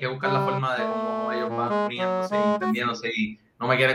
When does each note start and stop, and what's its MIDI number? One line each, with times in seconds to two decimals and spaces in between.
0.23 0.58 55
0.78 1.47 57
1.49 1.67 46
1.69 1.87 56
1.98 2.25 54
2.31 2.56 56
2.61 2.70 66